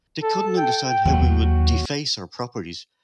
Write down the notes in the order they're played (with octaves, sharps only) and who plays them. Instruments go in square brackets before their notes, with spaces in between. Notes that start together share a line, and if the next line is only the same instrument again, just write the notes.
[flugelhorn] A4
G5
[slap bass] D#2 F#3 [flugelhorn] F#4